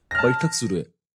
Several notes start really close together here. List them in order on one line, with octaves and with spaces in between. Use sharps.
A#6 F6 A5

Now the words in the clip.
बैठक सुरू आहे.